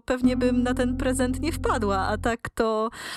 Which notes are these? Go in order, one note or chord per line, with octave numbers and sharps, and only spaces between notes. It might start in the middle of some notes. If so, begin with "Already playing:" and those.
F1 B3 C4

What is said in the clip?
pewnie bym na ten prezent nie wpadła, a tak to